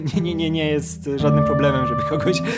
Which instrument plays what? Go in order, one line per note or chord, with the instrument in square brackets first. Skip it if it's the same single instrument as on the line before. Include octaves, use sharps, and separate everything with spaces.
[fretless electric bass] E2 E3 G3
[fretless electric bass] E2 D3 A3 [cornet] D5
[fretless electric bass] E3 C4